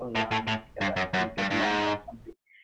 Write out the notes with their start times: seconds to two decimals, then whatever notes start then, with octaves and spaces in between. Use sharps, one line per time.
0.16 A2
0.32 A2
0.47 A2
0.81 G2
0.96 F#2
1.14 F#2
1.38 G2
1.50 G2
1.62 G#2